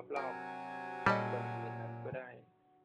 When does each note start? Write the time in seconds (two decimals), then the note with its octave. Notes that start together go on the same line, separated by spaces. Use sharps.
0.16 C3 F#3 A#4 G#5
1.06 A#2 G3 C#4 A4 D#5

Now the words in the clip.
รอบๆบริเวณนั้นก็ได้